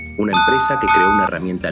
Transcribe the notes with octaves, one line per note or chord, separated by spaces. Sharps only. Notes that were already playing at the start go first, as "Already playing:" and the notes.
Already playing: C#7
A5 D#6 F#6
A5 D#6 F#6 C#7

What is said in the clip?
una empresa que creó una herramienta